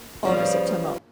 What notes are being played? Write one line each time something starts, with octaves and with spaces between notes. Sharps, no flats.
C#3 F3 G3 B4 D5 F5
B4 C5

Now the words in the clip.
August, September,